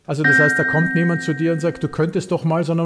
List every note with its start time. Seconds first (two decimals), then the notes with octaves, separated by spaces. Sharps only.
0.24 C4 G6 A#6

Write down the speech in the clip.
Also das heißt, da kommt niemand zu dir und sagt, du könntest doch mal, sondern